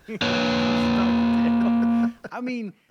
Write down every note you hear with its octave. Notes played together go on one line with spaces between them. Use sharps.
A#3 B4 C#5